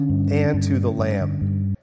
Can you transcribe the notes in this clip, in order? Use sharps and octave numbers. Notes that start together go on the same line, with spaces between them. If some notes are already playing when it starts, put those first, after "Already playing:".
Already playing: D3 C#4
G2
D3
G2
D3
G2
D3
G2